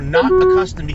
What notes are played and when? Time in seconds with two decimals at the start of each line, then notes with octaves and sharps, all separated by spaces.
0.15 B4
0.22 C4
0.30 F#4